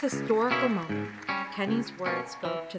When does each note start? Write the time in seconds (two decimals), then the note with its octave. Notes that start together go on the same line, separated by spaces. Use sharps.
0.12 C#2
0.51 B2 A#3 C#4 E4
0.89 G#2
1.29 G3 C#4
1.67 C#2
2.06 B2 A#3 C#4
2.45 E3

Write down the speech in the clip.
historical moment, Kenny's words spoke to